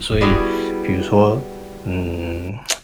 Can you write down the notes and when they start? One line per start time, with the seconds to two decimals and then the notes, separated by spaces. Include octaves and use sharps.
0.21 G3 B3 E4 F#4 G#4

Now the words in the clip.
所以，比如说，嗯，